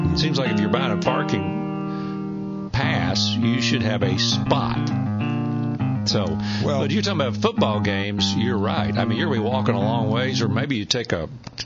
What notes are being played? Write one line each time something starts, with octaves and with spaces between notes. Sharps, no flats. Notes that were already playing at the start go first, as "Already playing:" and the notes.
Already playing: D3 F3
F3 G#3
F3 G#3
D#3 G3
G#2 C3
G#2
A#2
G#2 C3
A#2
G#2 C3
G#2 C3
A#2
A#2 D3
G#2 C3
G#2
A#2 D3
G#2 C3
G#2
G#2
G#2
G#2
G#2
G2
G2
G#2
A#2
G#2
G#2
G#2
A#2
G#2 C3